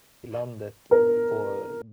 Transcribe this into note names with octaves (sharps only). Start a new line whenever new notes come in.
A#4